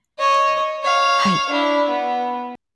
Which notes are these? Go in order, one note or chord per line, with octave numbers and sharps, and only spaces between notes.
C#5 D#5
C#5 F5
D4 E4
B3